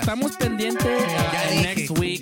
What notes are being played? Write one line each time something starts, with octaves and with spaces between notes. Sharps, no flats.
F#4
C#5 D5 G5 G#5 C6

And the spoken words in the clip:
Estamos pendientes Sí, ah, ya en dije, next week.